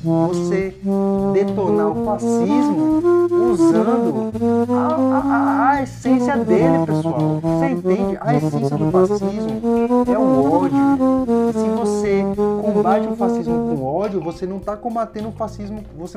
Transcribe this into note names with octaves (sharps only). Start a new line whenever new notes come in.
E3
F3
G3
G#3
A#3
A#3
D4
D#4
F4
F4
E4
A3
A#3
A3
A3
A#3
B3
C4
C#4
C4
B3
A#3
A3
E3
D#3
E3
D#3
E3
F3
F#3
G3
D3
D#3
D3
C#3
D3
D#3
F#3
G#3
G3
A3
A#3
B3
B3
C4
C#4
D4
C#4
C#4
C4
A#3
A3
G#3
G3
G#3
A3
G#3
A3
A#3
A#3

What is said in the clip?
você detonar o fascismo usando a, a, a, essência dele, pessoal. Você entende? A essência do fascismo é o ódio. E se você combate o fascismo com ódio, você não está combatendo o fascismo, você